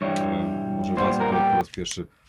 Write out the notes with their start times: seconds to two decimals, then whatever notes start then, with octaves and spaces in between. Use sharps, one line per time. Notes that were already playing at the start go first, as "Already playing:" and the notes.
0.01 G2 E3 G3 C#5
0.97 A#2 G3 B3 C5
1.20 A#4
1.32 G4